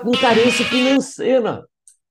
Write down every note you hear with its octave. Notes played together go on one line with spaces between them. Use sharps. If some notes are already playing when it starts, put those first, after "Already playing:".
C4
A#2
C#5 D#5
C#4